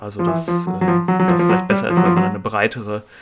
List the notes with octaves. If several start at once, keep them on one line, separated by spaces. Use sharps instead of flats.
F3
E3
F3
F#3
F#3
F3
F#3
F#3
F3
F3
F#3
G3
F3
F#3
F3
F#3